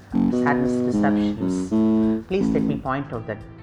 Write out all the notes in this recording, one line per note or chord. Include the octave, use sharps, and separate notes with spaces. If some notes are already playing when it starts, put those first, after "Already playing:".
F#1
B2
G#2
F#2
A2
A1